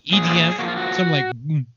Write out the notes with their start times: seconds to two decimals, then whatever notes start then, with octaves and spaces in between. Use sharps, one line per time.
0.12 A#2 G#4
0.59 F3 A#3 F#4
0.68 F4
0.77 F#4